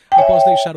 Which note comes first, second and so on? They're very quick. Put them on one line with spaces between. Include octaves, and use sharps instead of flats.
G5 G#5 C#5 E5